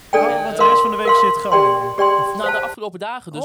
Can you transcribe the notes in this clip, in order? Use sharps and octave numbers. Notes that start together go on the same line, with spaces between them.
D4 A4 D5 G5
A#4 F5 C6
A#4 F5 C6
G4 D5 G5 C6
G4 D5 G5 C6
C5 F5 A5